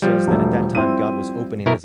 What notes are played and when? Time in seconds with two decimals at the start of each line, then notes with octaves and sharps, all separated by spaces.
0.02 F3 G3
0.28 E1 A3
0.75 C4 E4 D#7
1.66 B2 E4 A#4